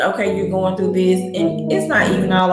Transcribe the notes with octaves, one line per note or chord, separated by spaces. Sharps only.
F#2 C#3 E3 A4
G#2 F#3 B3 G#4
F#4
G#2 D#3 A3 E4
D#4
A1 G#2 D#3 F#3 B3